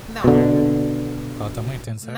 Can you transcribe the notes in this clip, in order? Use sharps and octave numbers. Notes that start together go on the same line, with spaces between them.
B2 D3